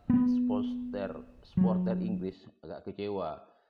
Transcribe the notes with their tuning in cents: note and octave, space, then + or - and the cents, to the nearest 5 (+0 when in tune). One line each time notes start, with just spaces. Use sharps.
B3 +0
F#3 -30